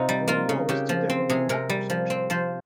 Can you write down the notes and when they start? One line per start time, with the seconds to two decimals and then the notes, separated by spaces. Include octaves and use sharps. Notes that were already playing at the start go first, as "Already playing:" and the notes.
Already playing: C3 D#4 F4
0.09 G3
0.28 A#3 F4
0.49 C#3
0.69 C#3 G4
0.89 F3
1.10 C4
1.30 C3 G#4
1.49 C3 A#4
1.69 G3
1.90 F3
2.10 C4
2.30 F3 C5